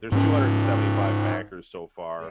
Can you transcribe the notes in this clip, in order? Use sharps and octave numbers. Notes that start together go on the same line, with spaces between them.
G#2 C#4